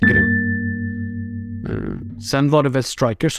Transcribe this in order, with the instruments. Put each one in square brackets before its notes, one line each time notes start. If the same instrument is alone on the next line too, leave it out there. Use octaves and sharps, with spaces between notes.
[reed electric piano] G2 A#3 A6